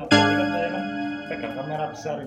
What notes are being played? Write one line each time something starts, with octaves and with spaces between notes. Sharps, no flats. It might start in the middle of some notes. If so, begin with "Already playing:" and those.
G#2 D4 F5 F#6 G#6 D#7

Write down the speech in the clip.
Apalagi kan saya kan pegang kamera besar